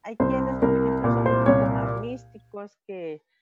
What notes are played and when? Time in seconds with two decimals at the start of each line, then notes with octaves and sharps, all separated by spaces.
0.20 C2 C5
0.62 C2 A#4
1.04 A#2
1.26 C5
1.46 C2 C#5